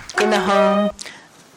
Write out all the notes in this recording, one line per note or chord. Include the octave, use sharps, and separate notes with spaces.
F#4
D#5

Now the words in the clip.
in the home,